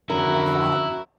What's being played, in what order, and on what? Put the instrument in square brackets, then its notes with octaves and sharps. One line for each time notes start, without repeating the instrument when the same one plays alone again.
[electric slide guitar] F2 D3 C#4 [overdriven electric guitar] E4 [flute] F#4 [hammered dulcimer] A#4